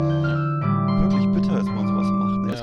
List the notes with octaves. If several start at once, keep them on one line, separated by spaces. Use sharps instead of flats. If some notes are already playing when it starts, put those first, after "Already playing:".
Already playing: E2 D3 F3 D6
G6
F6
E6
A2 E3 G3 D6
C6
C6
A2 G3 C6
D6
D6